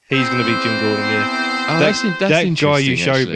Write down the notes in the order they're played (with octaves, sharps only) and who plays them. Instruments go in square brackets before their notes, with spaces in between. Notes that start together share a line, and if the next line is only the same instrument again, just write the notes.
[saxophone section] E2 C4 [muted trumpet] C5